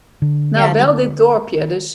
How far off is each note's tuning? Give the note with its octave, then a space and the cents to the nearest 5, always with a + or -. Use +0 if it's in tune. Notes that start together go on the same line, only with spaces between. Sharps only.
D3 +5